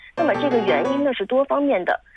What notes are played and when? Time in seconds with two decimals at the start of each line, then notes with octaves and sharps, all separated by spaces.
0.17 B2 C5 D5
0.34 B2 G4 A4
0.51 B2 F#4 G#4
0.68 B2 F4 G4
0.84 B2 B4 C#5